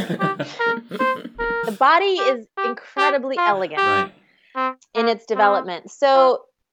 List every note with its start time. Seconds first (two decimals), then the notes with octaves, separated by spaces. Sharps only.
0.20 G4
0.59 A#4
0.99 C5
1.39 A#4
2.18 G4
2.57 G4
2.97 G4
3.37 F4
3.77 G4
4.56 C4
4.96 A#3
5.36 C4
6.15 F4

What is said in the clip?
the body is incredibly elegant right. in its development. So